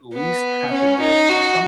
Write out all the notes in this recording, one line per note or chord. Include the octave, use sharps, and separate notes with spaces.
B3
C#4
D#4
F#4